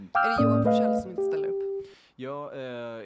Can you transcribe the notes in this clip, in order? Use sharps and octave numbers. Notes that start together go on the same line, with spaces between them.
F5 G5 D6 E6 F6 G6
A2 A#3 C#4 D5 D#6
A3 B4 D#5 F5
G4